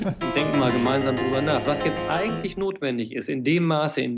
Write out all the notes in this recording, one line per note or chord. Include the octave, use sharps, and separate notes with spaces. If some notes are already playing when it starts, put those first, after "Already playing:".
F3 E4
G#3 D4
G#2 E4
G#2 F4
G#2 G#4
G#2
G#2 F4
G#2
F3
G#2
C4
F3
A3
E2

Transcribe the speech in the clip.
und denken mal gemeinsam drüber nach, was jetzt eigentlich notwendig ist, in dem Maße, in